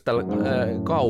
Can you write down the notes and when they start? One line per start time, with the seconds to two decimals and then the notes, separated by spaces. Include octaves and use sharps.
0.16 F#2
0.29 G#2
0.40 F#2 A2